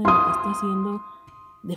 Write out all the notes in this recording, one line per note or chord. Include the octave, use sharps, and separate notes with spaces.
C6 D#6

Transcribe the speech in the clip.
de lo que está haciendo de